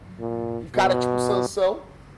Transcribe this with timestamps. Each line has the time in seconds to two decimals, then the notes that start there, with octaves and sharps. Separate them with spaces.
0.20 A#2
0.75 B2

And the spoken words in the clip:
um cara tipo Sansão,